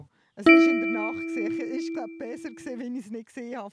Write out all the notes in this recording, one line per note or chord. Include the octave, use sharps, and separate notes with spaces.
E4 D7